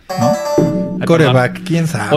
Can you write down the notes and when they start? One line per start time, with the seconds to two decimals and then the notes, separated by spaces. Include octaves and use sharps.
0.10 F#3
0.22 D4
0.33 E4
0.45 D4